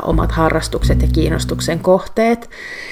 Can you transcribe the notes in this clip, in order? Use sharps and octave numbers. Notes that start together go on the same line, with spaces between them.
A1
B1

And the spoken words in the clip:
omat harrastukset ja kiinnostuksen kohteet.